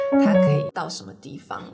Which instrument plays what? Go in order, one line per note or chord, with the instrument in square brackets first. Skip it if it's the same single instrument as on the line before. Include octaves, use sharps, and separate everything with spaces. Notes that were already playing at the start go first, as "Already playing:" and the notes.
Already playing: [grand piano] C#5
[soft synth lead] C#4 [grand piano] C#5
[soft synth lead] G#3
[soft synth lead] F#3 [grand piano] C#5
[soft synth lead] D3